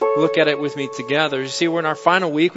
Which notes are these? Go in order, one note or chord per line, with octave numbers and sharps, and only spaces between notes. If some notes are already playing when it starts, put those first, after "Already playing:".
A4 C#5